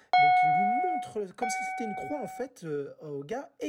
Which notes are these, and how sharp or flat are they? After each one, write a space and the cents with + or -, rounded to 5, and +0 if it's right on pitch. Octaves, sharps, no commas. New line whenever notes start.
F#5 -20
F#5 +30